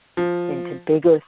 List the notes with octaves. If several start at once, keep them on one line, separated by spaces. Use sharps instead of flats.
F3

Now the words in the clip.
into bigger